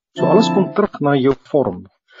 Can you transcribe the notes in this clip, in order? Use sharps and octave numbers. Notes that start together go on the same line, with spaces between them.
D3 F3 C4 E4 A5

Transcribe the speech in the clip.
So alles kom terug na jou vorm.